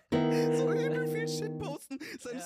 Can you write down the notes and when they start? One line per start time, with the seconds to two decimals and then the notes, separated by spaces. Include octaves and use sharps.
0.12 D#3 B3 E4 A#4